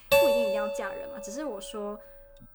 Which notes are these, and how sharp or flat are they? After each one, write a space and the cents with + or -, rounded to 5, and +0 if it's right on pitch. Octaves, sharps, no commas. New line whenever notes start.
C#5 +25 A5 +0